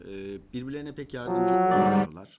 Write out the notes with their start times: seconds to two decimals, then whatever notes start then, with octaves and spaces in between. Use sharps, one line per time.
1.27 F3 F#3
1.71 G#2 D3 G3 D5